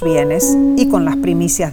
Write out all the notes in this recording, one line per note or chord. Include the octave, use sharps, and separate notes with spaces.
B4
C#4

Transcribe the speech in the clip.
bienes y con las primicias